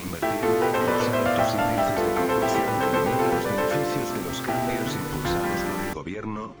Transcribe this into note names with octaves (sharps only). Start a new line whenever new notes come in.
A3 E4 G4
B2 F4 A4
B2 G4 B4
A4 C5
B2
B4 D5
A2 B4 D5
C5 E5
B3
D5 F5
A2 E5 G5
D4 F5 A5
G3 E5 G5
B3 F4 A4
C4 F4 A4
A4 C5
A2
E4 G4
G3 E4 G4
G4 B4
C3
A4 C5
B2 A4 C5
G4 B4
C4
F4 A4
G3 G4 B4
B4 D5
D4
A4 C5
D4 F4 A4
A3
C3
C3
B2 E4 G4
B3
D3
B3
F2 F4
G3
D4